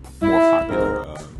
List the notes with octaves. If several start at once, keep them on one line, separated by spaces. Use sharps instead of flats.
E4
G#2 C4 A#4